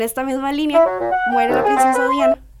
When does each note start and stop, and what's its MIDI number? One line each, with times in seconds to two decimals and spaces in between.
0.73 0.82 64
0.85 0.99 54
1.00 1.10 46
1.12 1.29 78
1.30 1.44 79
1.49 1.63 39
1.64 1.72 68
1.77 1.90 60
1.94 2.07 71
2.08 2.15 84
2.20 2.31 76